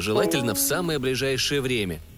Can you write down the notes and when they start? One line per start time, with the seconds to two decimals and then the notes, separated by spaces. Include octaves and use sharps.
0.15 G#3
0.25 E3
0.35 C#4